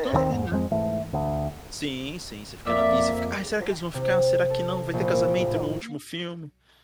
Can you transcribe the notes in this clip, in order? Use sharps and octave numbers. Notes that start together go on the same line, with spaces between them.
D#2 D#3 F3 C4
E2 G#2
F2 G#3 C4
G#2 E3 A3
D2
F2 A#3 D5 E5
C3
A4
A#1
A#3
A2